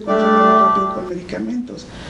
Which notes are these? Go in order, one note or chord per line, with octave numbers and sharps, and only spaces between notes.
A3 D4 G4 D5